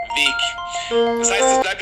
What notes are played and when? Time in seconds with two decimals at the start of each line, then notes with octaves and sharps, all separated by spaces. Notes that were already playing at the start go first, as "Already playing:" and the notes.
Already playing: F5
0.10 A#5
0.26 F6
0.42 F5
0.58 C6
0.75 F5
0.90 A#3 A#4
1.07 F5
1.23 F6
1.39 C4 C5